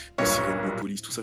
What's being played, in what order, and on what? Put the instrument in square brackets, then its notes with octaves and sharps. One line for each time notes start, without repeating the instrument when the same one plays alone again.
[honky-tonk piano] B1 G2 A#2 [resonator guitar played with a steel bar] C#5